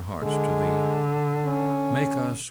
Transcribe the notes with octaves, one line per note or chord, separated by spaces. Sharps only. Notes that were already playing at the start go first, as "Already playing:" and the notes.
D3 G#3
C#4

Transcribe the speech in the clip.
hearts to Thee. Make us,